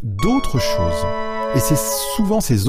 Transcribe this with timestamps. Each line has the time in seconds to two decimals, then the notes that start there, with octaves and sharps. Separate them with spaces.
0.19 F#2 C#6
0.56 A3 D5 B5
1.39 C#5
1.91 G#4